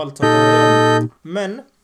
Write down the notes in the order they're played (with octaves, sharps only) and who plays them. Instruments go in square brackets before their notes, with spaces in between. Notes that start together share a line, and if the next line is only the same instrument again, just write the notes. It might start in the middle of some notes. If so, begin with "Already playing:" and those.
[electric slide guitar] A#2 D#4 G4 [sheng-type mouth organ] A4 D#5 G6